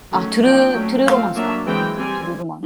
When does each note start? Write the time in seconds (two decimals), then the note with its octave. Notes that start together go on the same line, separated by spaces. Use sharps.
0.12 D#3 F#3 A3 C#4
0.43 F3 A#3 D4 G5
0.75 F#3 A3 C#4
1.05 F3 A3 C4 F5
1.36 F#3 A#3 D4 E5
1.68 E3 G#3 C4 G5
1.98 G3 C4 G#5